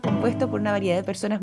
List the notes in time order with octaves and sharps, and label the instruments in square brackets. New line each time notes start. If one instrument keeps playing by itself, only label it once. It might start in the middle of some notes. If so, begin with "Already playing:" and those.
[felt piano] G#2 C3 D#3 [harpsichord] E3 D4